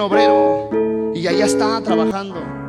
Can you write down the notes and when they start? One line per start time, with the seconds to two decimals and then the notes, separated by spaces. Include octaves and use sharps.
0.12 D#4 G#4 C#5 G#5
0.71 A3 E4 A4
1.30 C#4 G#4 B4
1.88 A3 E4 A4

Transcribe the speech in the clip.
obrero. Y allá está trabajando